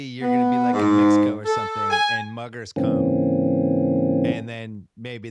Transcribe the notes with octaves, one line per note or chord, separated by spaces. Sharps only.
B3
G#2
A4
G#5
G#2 C#3 E3 A#3 C4 C#4